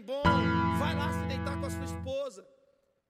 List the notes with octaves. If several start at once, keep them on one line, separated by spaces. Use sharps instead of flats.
F2 A2 E3 B5 F6